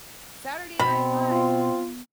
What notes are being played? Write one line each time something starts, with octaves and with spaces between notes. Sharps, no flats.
B2 C4 B5
F4